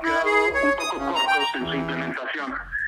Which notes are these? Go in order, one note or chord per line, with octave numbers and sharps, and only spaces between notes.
E4
G#4
C#5
D#6
C#3
A#5
G5
A#5
E2